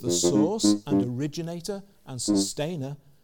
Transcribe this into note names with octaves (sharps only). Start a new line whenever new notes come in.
F2
F2
G#2
G#2
G2
G#2
G2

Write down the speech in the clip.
the source and originator and sustainer